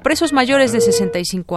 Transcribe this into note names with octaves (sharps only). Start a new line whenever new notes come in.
D#5
C3
A#2
B4